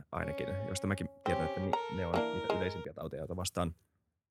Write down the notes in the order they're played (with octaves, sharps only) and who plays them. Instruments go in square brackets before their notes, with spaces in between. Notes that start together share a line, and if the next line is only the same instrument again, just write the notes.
[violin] C#4
[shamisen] C4 [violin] C#4 G4
[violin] A4 A#4 [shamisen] A#5
[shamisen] E3 A#3 D4 [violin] A#4
[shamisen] G#3